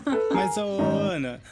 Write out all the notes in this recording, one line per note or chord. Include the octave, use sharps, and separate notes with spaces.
A4 B4
G#4 A#4
G#2 D#3 C#4 D#4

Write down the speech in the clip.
Mas, oh, Ana,